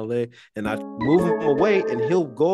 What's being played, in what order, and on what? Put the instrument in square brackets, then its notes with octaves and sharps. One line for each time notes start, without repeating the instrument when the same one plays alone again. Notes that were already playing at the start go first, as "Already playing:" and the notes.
[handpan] G#3 C#4
[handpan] D#4 G#4 [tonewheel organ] B5
[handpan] A3 C#5 [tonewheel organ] A4
[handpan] G4 C5 D#5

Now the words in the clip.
leg, and I move him away, and he'll go